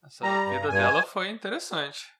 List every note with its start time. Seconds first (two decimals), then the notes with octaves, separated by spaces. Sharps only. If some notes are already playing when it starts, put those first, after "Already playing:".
0.23 G3 A#5
0.46 G2
0.69 G2 G#5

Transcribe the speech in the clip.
Essa vida dela foi interessante.